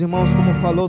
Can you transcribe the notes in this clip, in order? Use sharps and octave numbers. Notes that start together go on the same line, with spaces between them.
D2 A#2 D3 F#3 A#3 F6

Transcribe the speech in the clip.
irmãos como falou